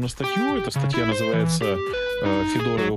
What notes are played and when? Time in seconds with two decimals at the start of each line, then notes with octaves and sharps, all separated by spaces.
0.24 G4
0.76 C#3
0.94 E4
1.12 C5
1.33 E3
1.62 G4
1.94 B4
2.26 D#4
2.59 G#4
2.78 F#3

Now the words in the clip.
на статью. Эта статья называется э, Fedora и